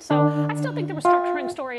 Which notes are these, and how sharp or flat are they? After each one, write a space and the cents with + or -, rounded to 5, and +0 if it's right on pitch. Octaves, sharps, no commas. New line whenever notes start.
D3 +45 D4 +0
F4 +15 E5 -20 G5 +0